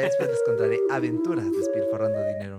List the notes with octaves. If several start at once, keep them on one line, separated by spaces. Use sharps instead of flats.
C#5
B4
A#4
G4
E4
D#4
E4
E4
G4
C#5
C#5
D#5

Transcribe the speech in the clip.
después les contaré aventuras despilfarrando dinero